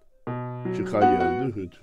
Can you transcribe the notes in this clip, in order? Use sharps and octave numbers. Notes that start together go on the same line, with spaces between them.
B2
F#3
B3 F#4 F#5
F#4 F#5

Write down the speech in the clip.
çıka geldi hüt